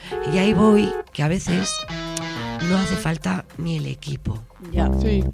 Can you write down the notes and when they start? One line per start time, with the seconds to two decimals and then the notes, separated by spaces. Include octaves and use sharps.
0.11 F#4 G#4 A4
1.48 D2
1.63 D#5
1.90 E3
2.22 E3
2.36 A#2
2.60 D#4
2.77 A3
4.74 C2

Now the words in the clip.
Y ahí voy, que a veces no hace falta ni el equipo. Ya. Sí.